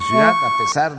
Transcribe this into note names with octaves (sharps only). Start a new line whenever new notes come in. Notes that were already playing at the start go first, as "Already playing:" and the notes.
Already playing: C#6
A3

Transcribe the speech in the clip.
ciudad, a pesar